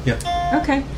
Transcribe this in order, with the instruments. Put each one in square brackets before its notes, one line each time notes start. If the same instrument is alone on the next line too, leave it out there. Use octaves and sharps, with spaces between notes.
[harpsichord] F4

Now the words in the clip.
Yeah. Okay.